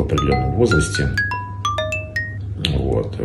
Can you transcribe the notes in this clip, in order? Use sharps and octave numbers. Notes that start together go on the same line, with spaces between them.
D#6
F#5
F6
F#6
G#6
B5
D6
D#5
E7
A#6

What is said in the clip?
определенном возрасте. Вот,